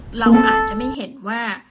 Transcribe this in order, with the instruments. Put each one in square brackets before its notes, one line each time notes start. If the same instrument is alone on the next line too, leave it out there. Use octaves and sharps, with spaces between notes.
[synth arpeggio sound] A#3
[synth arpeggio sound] C4 [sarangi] A4